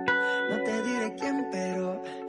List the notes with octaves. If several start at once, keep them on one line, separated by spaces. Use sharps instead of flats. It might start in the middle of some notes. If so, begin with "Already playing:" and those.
B4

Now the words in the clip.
No te diré quién, pero